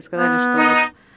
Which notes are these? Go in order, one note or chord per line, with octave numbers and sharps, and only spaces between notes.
B3
D#4